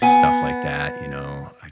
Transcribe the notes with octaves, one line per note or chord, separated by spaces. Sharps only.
B3 G#5